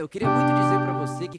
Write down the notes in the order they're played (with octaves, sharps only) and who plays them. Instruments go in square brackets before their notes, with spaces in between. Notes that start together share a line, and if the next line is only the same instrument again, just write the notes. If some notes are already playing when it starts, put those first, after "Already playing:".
[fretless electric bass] C3 B3 [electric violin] D4 G4